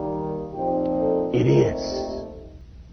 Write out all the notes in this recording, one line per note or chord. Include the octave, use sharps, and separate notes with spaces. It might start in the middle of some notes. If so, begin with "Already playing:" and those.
Already playing: D#3 G3 A#3
A#2 F3 C4 D#4 G4
A4
A#2 A3 C4 D#4 A#4
G4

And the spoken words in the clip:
It is